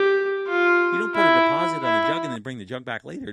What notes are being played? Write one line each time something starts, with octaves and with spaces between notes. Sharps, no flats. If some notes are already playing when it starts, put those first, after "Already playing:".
Already playing: G4
F4
E4
E4